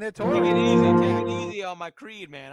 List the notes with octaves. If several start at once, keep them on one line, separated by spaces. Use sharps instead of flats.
G#2 F3 A#3